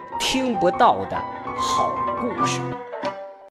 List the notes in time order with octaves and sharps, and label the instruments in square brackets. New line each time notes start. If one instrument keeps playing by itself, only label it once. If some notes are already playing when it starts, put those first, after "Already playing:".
Already playing: [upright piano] F3 B5
A#5
G#5
A5
G5
C#6
B5
C#6
C6
C6
C#6
C6
C#6
C3 F3 D6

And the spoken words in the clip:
听不到的好故事。